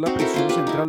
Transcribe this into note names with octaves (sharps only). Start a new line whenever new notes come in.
C4 D#4 F#4 C5
E4 F#4 A4 A#4
D4 F4 C5
F4 G4 B4
D#4 E4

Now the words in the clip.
la prisión central